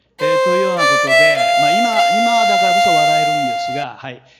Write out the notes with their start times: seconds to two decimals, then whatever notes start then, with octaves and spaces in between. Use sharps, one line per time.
0.20 C5
0.79 D5
1.09 E5
1.37 F5
1.95 F5